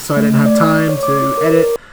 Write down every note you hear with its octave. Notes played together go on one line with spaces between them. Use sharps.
A3
D5
C#5
D6
A#4